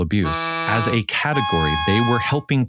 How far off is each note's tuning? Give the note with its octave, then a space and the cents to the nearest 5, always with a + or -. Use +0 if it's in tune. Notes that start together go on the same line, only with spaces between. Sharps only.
E3 -5 D6 -25
G#5 +0 C#6 -40